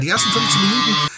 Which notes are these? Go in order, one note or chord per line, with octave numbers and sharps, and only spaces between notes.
B2
C#3
D3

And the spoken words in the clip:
Die ersten 15 Minuten